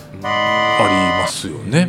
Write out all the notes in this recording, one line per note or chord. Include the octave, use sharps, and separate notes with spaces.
D5 D#5 F#5 B5 C6